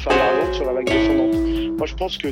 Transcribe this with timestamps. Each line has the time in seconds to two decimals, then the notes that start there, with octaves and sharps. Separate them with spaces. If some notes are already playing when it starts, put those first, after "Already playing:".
0.10 F#4 G#4 C5 C#5
0.87 E4 C#5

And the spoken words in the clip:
faire de l'argent que sur la vague descendante. Moi, je pense que